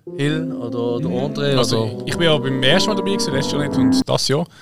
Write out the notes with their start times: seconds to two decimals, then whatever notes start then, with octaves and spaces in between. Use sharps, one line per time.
0.07 F3
0.27 C4
0.48 C#3
0.67 C4
0.88 F3
1.08 A3
1.29 A3
1.48 C4
1.69 B2
1.89 G3
2.10 G3
2.30 A#3
2.51 D4
2.71 G3
2.91 A#3
3.11 A#3
3.32 G1
3.52 C#3
3.72 F2